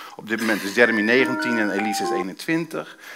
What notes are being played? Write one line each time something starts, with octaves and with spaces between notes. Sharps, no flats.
A6
D#4
F#6
G5
F4